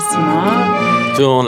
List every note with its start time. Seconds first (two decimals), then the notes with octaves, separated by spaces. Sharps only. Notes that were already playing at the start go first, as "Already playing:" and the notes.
Already playing: G#4
0.10 A#2 F3 A3 D4
0.42 F#3 B3 D#4 G#4
0.74 A#2 F3 A#3 D5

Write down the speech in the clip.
Simard. Tourne